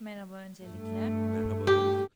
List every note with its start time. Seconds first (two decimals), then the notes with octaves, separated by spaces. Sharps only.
0.63 G2 A3
1.67 G4